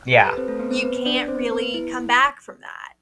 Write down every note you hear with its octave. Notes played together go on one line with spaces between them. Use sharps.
G4
A4
B4
C4 C5
A3 A4
B3 B4
C4 C5
B3 B4
D4 D5
C4 C5
B3 B4
E4